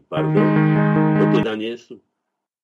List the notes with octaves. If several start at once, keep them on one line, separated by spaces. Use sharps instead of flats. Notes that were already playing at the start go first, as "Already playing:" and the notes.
D#3
G#3 D#4
D#3
G#3 D#4
D#3
G#3 D#4